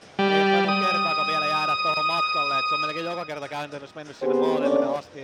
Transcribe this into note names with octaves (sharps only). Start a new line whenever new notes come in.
G3
D#6
B3 C4 G4 G#4 C5
D#2 D3 C#4 C#5 D5